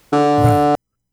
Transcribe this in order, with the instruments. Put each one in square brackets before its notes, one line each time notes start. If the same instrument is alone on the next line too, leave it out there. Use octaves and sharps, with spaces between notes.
[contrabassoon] D3